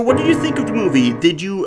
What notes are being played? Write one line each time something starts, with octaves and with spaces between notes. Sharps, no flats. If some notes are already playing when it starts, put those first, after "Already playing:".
G#1 B2 D3 G#4